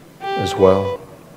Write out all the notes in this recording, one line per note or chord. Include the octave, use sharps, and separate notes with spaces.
G4
B4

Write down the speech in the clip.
as well.